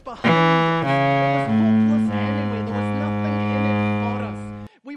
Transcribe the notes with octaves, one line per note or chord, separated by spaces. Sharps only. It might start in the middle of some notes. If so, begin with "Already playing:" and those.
E3
C#3
A2
G#2
G#2